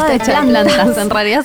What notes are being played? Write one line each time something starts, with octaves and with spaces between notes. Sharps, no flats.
A3
C#5
D4